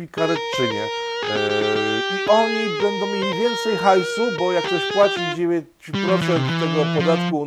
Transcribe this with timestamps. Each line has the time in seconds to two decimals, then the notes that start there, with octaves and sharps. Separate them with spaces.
0.18 G#4
0.36 A#4
0.54 C5
0.71 A#4
1.23 G#4
1.36 G4
1.50 G4
1.62 G4
1.76 G4
2.27 G#4
2.80 A#4
3.23 C5
3.33 A#4
4.38 A#4
4.64 G4
4.91 G#4
5.03 G4
5.17 F4
5.95 G3
6.08 F3
6.21 E3
6.35 C3
6.48 E3
7.00 F3